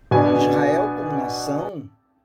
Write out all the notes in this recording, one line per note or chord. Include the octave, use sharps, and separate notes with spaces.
B2 B3 D4 G#5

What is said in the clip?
Israel como nação,